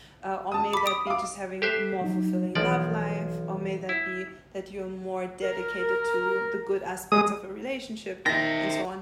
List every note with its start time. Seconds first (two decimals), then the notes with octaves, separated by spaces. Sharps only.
0.52 A5 D#6
0.73 B5 D6 B6
0.86 D#6 D7
1.07 F5 D6
1.62 G4 A4 C5 E5 F#6 C7
2.01 F#3 D#4
2.55 B1 E3 F3 D5
3.89 E4
5.42 A#4
7.12 G#3 D#6
8.26 D#3 E5 G5 A#6